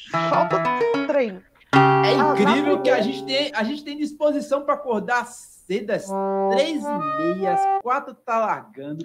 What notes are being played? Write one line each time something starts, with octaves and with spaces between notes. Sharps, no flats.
E3
F3
E3
B3
A#4
C#4
C#3 G4
G3
D4
D#5
G4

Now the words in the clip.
falta treino. É ah, incrível ah, que a gente tem, a gente tem disposição para acordar cedo às três e meia, às quatro tá largando.